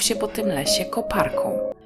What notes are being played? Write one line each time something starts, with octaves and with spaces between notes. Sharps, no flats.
C#5
C#5
D#5
D#5
C#5
C5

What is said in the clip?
się po tym lesie koparką.